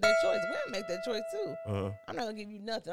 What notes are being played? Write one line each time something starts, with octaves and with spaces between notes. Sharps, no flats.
E5 F6 C#7